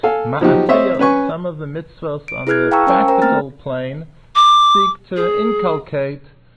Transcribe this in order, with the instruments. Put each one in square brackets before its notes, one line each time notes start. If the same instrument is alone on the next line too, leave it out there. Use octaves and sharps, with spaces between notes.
[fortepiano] A4 F5 G#5
F3 F#3 D#4 F#4 G4
C4 C5 C#5 D#5 E5
C#4 B4 G#5 C#6
[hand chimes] D7
E4 G#4 B4 F6 F#6 G#6
F5 G5 A5 A#5 C#6 E6
C#4 A#4 C5 G5 G#5
A#4 C5 G5 A#5
A3 A#3 C4 A#5 F6 A6
[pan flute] D6
G#4